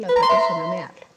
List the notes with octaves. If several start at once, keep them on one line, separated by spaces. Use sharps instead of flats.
B4
A#5
C6
E5